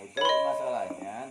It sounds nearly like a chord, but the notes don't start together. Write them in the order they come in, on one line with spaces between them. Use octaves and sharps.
C#5 B5 C6 D#5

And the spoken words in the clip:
itu masalahnya